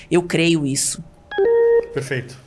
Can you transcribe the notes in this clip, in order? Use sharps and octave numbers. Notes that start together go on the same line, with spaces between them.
G#5
G4
A#4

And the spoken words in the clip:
Eu creio isso. Perfeito.